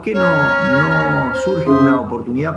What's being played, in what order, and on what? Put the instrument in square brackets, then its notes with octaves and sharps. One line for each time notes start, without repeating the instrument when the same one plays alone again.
[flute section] C#4 A#5 F6 [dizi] C#5
[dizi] C5
[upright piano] C#3 [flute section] C5 E5 D#6 [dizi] C6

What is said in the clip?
qué no, no surge una oportunidad